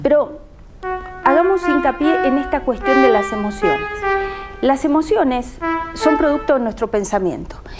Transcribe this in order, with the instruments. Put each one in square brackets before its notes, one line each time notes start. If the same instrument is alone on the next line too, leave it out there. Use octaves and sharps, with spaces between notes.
[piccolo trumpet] F#4
F4
F4
F#4
G4
G#4
G4
E4
A4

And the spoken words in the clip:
Pero hagamos hincapié en esta cuestión de las emociones. Las emociones son producto de nuestro pensamiento